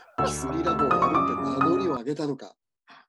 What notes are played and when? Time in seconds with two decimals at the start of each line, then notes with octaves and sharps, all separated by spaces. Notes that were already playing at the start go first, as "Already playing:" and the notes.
0.18 D2 E6
0.42 C3
0.67 A3 E6
0.79 E6
0.90 F3 D#6
1.02 C#6
1.15 F#2 D6
1.37 C#3
1.61 F#2 D#6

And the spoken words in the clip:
翡翠ラボをやるって名乗りを上げたのか